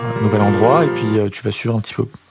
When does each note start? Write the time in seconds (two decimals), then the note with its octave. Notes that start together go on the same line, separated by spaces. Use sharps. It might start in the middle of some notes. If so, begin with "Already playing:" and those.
Already playing: A#2 A#3
0.15 G3
0.40 F3
0.57 G3
0.63 F3